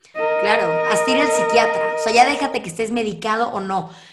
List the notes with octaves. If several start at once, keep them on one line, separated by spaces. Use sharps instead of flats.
A#4 D#5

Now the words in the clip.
Claro, hasta ir al psiquiatra. O sea, ya déjate que estés medicado o no.